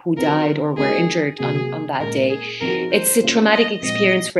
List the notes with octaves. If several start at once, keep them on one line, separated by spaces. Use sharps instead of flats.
F#3 C4 F4 A#4
G#3 C4 D#4 F#4 G#4 A#4
C3 F#3 A#3 G#4
A#2 G#3 C#4 G#4 A#4
G#4
F3 C4 D#4 F#4 A#4
C5
A#3 C#4 F4 G#4 C5
D#5
A#2 F3 G#3 C4 D#5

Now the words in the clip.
who died or were injured on on that day. It's a traumatic experience for